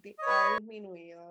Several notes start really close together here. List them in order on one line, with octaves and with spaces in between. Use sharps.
D#5 C#5 B4 C#6